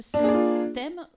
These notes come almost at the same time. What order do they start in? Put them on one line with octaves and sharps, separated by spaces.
D4 A#3 G#4 D5 F4